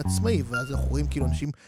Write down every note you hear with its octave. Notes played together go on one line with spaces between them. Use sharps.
F#2
F6
C2
D#2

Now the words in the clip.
עצמאי, ואז אנחנו רואים כאילו אנשים